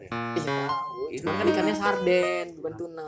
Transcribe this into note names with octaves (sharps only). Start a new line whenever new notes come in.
A#2
C#3
C6
G2
D#4
B4
D#5